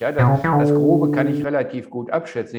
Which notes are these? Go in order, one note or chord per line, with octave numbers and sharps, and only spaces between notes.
B2
C#3
E3
D3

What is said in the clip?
Ja, das, das Grobe kann ich relativ gut abschätzen.